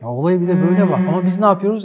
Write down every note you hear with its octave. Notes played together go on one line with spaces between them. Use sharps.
F#3